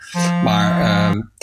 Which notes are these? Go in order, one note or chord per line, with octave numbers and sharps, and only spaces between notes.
F3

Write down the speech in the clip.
maar, ehm,